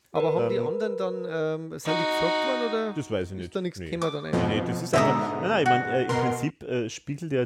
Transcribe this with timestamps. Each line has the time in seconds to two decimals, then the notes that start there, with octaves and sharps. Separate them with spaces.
0.16 A#4 B4
1.85 D#4 F#4
4.02 D6
4.33 F2 B2 F3
4.93 G#2 B2 D3 E5 A#5 D#6
5.66 F#4
6.09 B2 A#4 C6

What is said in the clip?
Aber haben die Ähm, anderen dann, ähm, sind die gefragt worden oder? Das weiß ich Ist nicht. da nichts nee. gekommen dann einfach? Nee, nee, das ist einfach, nein, nein, ich meine, äh, im Prinzip äh, spiegelt ja